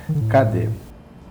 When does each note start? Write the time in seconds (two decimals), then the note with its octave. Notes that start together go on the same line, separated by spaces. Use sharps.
0.09 D#3
0.15 D3
0.21 A2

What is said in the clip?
Cadê?